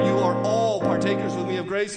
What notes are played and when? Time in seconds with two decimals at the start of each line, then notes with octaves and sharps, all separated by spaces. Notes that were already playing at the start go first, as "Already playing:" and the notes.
Already playing: A#2 G3 C4 D#4 C5
0.80 A#2 G3 C4 D#4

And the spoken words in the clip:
you are all partakers with me of grace.